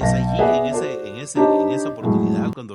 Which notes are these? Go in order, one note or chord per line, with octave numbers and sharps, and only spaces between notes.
B1 A#6
B3 G#4 D5 E5 F#5
F#4 A4 C5 D5
D4 D#4 G4 C5 C#5 D#5
F2 A2 F#3 G#3